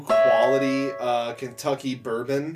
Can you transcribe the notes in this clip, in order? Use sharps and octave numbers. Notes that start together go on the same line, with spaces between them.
C#5 E5